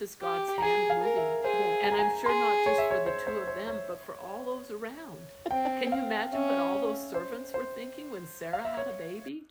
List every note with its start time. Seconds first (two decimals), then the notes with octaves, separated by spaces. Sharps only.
0.22 G4
0.58 A#5
0.62 G#4 G#5
0.90 F5
1.03 A#4
1.17 E5
1.44 G#4 C5
1.84 G#5
1.92 A#5
1.99 G#5
2.26 G#4 C6
2.66 C#5
2.78 E5
2.91 C#5
3.06 C5
3.27 C5
3.48 C5
3.68 C#5
5.51 C4 G5
5.92 F5
6.32 C#4 E5
6.73 C#5
7.14 C5
7.54 C5
8.53 F5
8.65 E5
8.77 C#5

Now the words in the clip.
is God's hand moving. Yeah. And I'm sure not just for the two of them, but for all those around. Can you imagine what all those servants were thinking when Sarah had a baby?